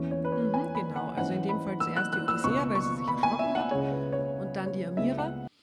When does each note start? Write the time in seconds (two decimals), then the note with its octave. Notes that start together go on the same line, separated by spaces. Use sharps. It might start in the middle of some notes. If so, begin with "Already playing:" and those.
Already playing: E2 E3 C#4
0.11 C#5
0.25 B4
0.32 C#5
0.54 G#5
0.75 B5
0.96 F#5
1.17 G#2 E3 C#4 F#5
1.49 B5
1.80 E6
1.96 F#6
2.13 F#6
2.28 E6
2.44 C#2 B2 B3 C#6
2.75 C#6
3.08 B5
3.23 G#5
3.39 E5
3.55 F#5
3.71 C#2 C#3 G#3 C#5
3.92 B4
4.12 C#5
4.66 C#5
4.97 C#2 C#3 G#3 B3 E5
5.19 F#5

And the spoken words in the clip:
Mhm, genau. Also in dem Fall zuerst die Odyssea, weil sie sich erschrocken hat, und dann die Amira.